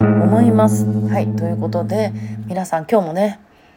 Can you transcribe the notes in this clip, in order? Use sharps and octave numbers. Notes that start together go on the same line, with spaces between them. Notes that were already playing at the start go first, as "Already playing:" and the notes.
A2 G#3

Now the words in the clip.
思います。はいということで皆さん今日もね